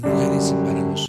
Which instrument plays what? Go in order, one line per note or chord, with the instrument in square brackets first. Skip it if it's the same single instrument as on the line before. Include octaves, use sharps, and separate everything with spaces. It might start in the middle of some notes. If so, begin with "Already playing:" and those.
[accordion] F#2 [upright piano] D3 G3 D4